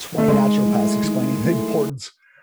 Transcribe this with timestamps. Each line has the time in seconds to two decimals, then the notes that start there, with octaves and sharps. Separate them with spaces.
0.18 A3
0.28 D#3 G#3
0.66 F#3 A3 E4
1.03 D#3
1.41 F#3 A3 E4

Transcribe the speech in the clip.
20 naturopaths explaining the importance